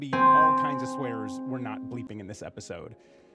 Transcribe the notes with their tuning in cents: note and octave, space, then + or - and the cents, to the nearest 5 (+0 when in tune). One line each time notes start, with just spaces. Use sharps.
C4 +0 G#5 +0